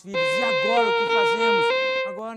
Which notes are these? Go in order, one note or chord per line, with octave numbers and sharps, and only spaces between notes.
C5
A#4
A#4
A#4
C5